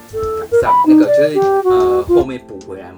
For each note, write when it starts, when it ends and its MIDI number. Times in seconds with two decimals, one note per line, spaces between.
0.13 0.41 69
0.51 0.60 70
0.65 0.84 83
0.85 1.01 63
1.06 1.25 74
1.34 1.62 67
1.63 1.99 66
2.08 2.19 65